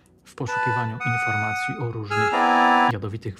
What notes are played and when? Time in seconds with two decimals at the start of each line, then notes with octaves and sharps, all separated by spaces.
0.48 B4 A5
1.00 F#5 D#6
2.11 G#4 G#5 E6 F6
2.33 B3 C4 E4 D5 G#5 A#5